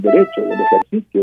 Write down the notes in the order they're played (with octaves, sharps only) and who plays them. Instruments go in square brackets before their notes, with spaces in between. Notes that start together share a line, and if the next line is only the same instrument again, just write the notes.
[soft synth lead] E5
A5